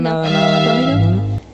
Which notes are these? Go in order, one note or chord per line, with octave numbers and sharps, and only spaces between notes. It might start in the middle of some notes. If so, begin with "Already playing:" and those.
G3 E5 F5
G#1